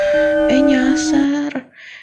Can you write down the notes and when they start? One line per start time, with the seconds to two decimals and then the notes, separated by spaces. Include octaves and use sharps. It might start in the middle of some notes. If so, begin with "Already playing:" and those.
Already playing: D5
0.14 D#4
0.40 D#4
0.65 D#4
0.91 D#4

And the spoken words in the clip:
Eh nyasar.